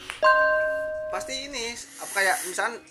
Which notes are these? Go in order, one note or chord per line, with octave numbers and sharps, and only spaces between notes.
D#5 C6 G6